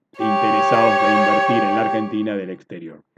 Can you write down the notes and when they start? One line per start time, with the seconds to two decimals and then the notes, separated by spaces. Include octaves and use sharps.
0.20 G4 C#5